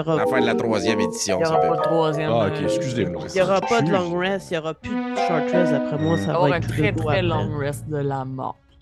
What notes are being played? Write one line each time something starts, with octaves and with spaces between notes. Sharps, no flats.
B4 G5
B3 D#4 G#4 G5 A#5
F#3 A#3 G4 A#4 F#5 E6
D#4 F4 A4 D5 F5
A#3 A4 C5 A5 A#5 C#6
A#4
E5
A#4 C5 E5 F#5 C#6
D5 D#5 A#5 C#6 D#6
G#4 E5
G#4
E4 G#4 C5
C5 G5 A5
B3
C5 F5 G5
D#4 B4 D#5
G2 A#6
A#1 G#2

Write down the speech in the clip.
aura la fin de la troisième édition. Il n'y aura pas de troisième. Ah, euh, ok, excusez-moi. Il n'y aura pas de long rest, il n'y aura plus de short rest. Après moi, ça va un être tout très de très long rest de la mort.